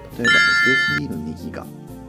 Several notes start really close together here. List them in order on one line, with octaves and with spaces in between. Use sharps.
A6 F6 C7 G#6